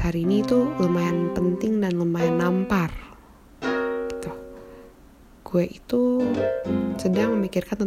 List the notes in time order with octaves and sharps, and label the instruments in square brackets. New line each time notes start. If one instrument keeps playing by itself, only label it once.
[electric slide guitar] C3 [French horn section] C4
[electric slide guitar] G3
[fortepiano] B3
[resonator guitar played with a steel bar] A3 C4 F#4 A#4 C#5 D#5
[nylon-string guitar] G2 C#3 A#3 D4
A#4 C5 D5 E5
F#2 G#3 C4 F4
C3
E4 A#4 C5 D5